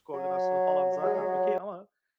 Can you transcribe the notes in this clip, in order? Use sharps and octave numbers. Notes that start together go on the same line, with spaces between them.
F#3
F#3
G#3
F#3